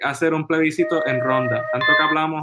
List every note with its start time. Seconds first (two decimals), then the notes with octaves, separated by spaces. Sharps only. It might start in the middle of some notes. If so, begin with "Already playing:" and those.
0.79 D#5
1.81 C6 A6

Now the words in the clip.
hacer un plebiscito en ronda. Tanto que hablamos